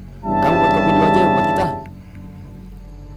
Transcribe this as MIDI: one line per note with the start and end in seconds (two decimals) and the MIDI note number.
0.25 1.88 40
0.25 1.88 43
0.25 1.88 49
0.25 1.88 55
0.25 1.88 76
0.25 1.88 81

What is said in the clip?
Kamu buat kopi dulu aja buat kita.